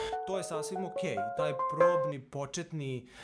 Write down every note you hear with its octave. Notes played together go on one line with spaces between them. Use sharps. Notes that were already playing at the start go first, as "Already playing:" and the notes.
Already playing: A4
F#5
D#5
A4
F#5
C#5
F5
C5
C6
C5